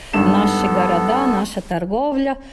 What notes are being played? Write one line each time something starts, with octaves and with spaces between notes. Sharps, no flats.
G#1 G2 B3 A4 E7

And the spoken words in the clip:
наши города, наша торговля.